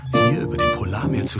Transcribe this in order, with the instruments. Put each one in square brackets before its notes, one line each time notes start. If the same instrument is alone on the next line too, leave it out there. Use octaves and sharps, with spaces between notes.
[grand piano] D3 F3 A#3 D4 F4 [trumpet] D5
[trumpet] D5
[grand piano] F2 C#3 G3 D4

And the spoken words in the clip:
hier über dem Polarmeer zu